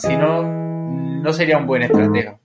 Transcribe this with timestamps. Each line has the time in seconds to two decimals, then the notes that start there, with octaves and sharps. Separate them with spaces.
0.04 E3 G#4 D#5
1.90 G#2 A4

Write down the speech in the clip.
Si no, no sería un buen estratega.